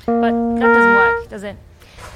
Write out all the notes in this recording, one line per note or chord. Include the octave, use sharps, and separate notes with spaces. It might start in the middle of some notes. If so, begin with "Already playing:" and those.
A#3
A#4